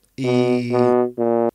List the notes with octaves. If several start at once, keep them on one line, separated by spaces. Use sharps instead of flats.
B2
B2
A#2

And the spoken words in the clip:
Y,